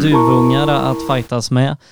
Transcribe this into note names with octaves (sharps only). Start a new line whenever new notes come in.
E4 A#4 A5 A#5 C#6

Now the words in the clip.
duvungar att fightas med.